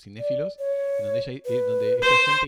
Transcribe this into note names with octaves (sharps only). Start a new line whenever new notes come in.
D5
C#5
B4
C5